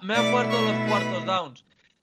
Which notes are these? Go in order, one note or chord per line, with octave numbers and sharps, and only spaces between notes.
B2 A3 E4 D5 D6
C#5 C#6
B4 B5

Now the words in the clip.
Me va a jugar todos los cuartos downs.